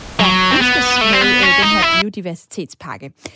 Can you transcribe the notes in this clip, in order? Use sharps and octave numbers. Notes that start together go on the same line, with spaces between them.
F#3
C4
B3
A3
C4
B3
C#4
D#4
E4